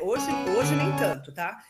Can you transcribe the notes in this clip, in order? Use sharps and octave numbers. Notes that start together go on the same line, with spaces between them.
C#4
B3
A4
D3
C#4
C#5